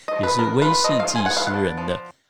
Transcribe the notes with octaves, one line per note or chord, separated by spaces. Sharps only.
D#5
F3
B4
B3 A#4
F4 B4
F3 D#5
F5
F4
G#5
F#5
B3
F5
F#5
D4
F3